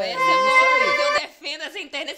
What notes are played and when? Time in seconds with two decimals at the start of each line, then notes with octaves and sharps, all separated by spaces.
0.16 C5
0.83 D5